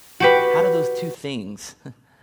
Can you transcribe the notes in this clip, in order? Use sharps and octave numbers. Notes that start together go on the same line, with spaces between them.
F#4 G4 B4